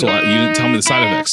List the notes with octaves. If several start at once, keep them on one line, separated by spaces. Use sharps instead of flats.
D#4
E4
D#4